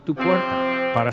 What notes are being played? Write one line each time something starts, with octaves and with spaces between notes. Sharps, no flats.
C3 F3 C4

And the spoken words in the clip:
tu puerta para